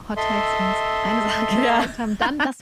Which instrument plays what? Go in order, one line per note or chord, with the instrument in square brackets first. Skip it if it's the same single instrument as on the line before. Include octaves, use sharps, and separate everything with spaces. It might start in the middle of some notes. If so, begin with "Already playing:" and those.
[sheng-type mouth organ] A4 D#5 E5 C6